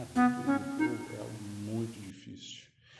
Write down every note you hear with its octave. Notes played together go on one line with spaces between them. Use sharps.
B3
C#4
D#4